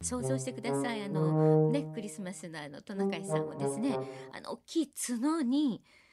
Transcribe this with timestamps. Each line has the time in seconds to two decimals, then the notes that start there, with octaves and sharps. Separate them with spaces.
0.20 C3
0.66 C#3
1.12 D#3
2.97 G3
3.28 D#3
3.58 C#3
3.89 C3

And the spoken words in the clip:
想像してください。あの、ね、クリスマスのあの、トナカイさんをですね、あの、大きい角に、